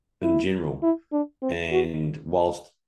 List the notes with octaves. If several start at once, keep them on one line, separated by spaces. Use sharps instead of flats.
E4
E4
D4
C4
F#4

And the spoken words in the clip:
in general. And whilst,